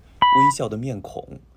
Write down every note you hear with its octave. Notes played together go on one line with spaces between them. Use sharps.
B5